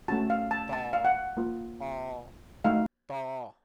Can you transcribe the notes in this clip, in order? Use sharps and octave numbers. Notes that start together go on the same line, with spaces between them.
A3 C#4 F#4 A5
F5
A5
A5
F5
F#5
A#3 F4
A3 D#4 F#4 F5